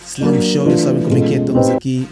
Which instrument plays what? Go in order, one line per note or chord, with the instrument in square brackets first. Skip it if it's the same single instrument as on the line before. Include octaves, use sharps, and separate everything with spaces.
[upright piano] F#3 A#3 D4
E3 A3 D4 F4
B2 G#3 C#4 F4 A4
C4 D#4 G4 B4